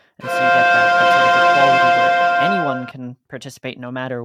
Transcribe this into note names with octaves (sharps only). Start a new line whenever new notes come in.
C5 F5